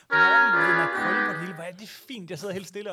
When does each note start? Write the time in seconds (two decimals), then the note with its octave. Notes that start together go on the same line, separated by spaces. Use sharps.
0.11 C#4 F#4 A#4
0.52 C#4 F4 G#4 B4 D5
0.93 G#3 B3 D#4 G4